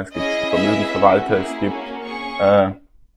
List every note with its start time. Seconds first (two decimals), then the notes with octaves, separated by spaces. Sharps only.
0.15 C#4 E4 G#4 D#5
0.53 B3 E4 G#4 E5
0.91 C#4 F#4
1.28 A#3 E4 G#4
1.66 A#3 C#4 F#4
2.04 C#4 G#4 C#6